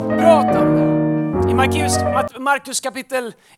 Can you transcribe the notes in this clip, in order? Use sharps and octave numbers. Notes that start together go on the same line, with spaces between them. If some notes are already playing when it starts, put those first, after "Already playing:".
Already playing: A2 A3 C4 D#4
D#5
F#5
D#3 F#3 A#3 D#4 D5
F#2 F#3 A#3
F#5
D#5
D5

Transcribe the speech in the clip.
prata om det. I Markus, Markus kapitel,